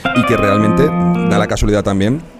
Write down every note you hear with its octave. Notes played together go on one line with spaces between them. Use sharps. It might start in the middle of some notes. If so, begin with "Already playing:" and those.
C4 F5
D#5
D5
C4 D#5
F3
F3
A#3